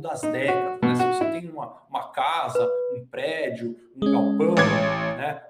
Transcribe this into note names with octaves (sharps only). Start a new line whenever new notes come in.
D#4
F#4
B2
F#4
E4
B4
G#3 C#4
A1 D6 G#6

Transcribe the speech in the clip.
das décadas. Né? Se você tem uma, uma casa, um prédio, um galpão, né,